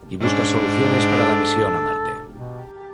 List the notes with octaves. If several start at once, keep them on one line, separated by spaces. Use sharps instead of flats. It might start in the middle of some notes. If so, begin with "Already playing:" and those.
G#2 C#4 D4
A#2
A4
B2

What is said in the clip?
y busca soluciones para la misión a Marte.